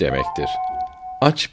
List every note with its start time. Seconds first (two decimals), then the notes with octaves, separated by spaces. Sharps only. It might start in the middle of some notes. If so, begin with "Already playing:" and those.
0.10 F5
0.17 C6
0.25 A5
0.33 G5
0.40 F#5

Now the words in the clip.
demektir. Aç